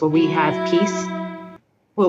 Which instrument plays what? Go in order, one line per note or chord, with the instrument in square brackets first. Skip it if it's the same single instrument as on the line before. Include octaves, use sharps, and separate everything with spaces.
[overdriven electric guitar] F#3 [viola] E4 [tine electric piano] F#4